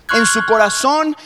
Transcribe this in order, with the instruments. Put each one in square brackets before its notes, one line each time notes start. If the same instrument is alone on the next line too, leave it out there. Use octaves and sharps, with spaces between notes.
[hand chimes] C6 C#6 F6 F#6 G#6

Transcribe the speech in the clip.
en su corazón,